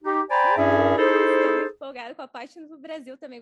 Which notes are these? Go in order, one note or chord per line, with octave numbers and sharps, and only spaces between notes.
D#4 G4
C5 D5 G5 G#5 A#5 B5
G2 C#4 E4 G#4 D5 E5
D#4 E4 G#4 A4 C5